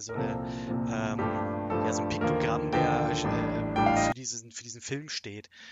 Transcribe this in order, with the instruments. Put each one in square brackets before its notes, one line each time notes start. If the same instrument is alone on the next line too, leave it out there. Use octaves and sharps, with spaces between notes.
[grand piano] A#4
C2 A#2 F3 C4 A4
C2 A#2 F3 C4
G2 F3 A3 D4 G4
G2 F3 A3 D4 A4
D#2 D3 F3 A#3 A#4
D#2 D3 F3 A#3 G5
A1 A2 G3 D4
A1 A2 G3 D4 G5
F5
D#5